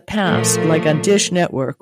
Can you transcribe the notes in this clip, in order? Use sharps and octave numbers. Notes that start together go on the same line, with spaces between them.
A#2 F3 A3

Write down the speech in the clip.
past, like on Dish Network,